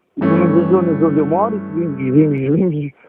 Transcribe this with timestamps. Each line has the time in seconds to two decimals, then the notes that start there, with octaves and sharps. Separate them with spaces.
0.21 G2 E3 A3 C#4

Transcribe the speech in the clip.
e pelo menos as zonas onde eu moro, e que vimos, vimos, vimos